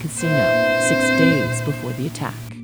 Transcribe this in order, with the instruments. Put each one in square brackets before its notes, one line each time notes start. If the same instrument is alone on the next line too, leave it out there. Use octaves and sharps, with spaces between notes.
[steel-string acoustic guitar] B3 E4 [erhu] C5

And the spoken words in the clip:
Casino six days before the attack.